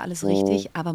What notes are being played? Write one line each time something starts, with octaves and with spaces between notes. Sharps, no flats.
G2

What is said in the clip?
alles richtig, aber